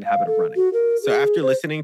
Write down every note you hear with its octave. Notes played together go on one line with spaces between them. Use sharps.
F5
A4
F#4
A#4
G#4
C5